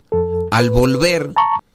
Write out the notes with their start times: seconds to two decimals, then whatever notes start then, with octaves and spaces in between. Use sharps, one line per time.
0.12 F2 A4
0.59 B4
1.36 A5 A#5 C#6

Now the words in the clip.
Al volver